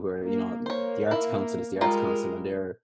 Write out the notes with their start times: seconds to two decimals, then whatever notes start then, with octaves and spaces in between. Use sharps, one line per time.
0.25 A#3
0.66 A#3 C5 C#5
1.11 E4
1.81 G3 G#3 F4 A#4 A#5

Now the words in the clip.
Where you know the Arts Council is the Arts Council, and they're